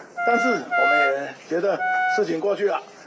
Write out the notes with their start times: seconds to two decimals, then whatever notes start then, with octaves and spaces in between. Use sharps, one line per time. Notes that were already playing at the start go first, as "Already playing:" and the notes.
0.18 F5
0.72 F5
1.80 F#5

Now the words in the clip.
但是我们也觉得事情过去了。”